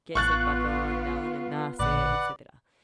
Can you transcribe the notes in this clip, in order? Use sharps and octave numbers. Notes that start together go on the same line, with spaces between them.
A1 B3 F4 C#6 F#6 A6
A1 A#2 D3 B4 D5 F#5